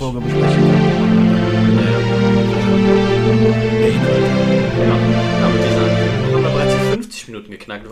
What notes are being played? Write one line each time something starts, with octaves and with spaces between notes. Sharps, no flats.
D3 F3 A3 G4
A2 F3 A3
A4
A#2 G3 A#4
A#2 G3 A4
G4
A#2 A3 A4
C3 E3 G3 C5
C5
A#2 F3 A3
D5
A2 F3 A3 D5
C3 G3
D5